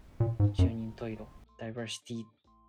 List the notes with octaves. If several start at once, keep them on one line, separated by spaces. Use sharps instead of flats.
A#2
G#2
F#2